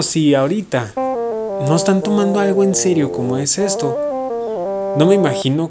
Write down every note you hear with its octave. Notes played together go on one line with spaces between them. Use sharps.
C4
A#3
A3
G3
D#3
F3
D#3
C3
A#2
G2
F2
G2
G3
A#3
D4
C4
A#3
A3
F3
G3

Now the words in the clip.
si ahorita no están tomando algo en serio como es esto, no me imagino